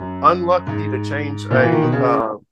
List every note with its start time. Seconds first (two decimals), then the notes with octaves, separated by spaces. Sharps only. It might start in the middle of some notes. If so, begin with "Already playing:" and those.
Already playing: F#2
0.67 G#2
1.51 A#2
1.62 E3
1.71 D#3
1.82 B2
1.92 C#3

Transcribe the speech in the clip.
unlucky to change a uh,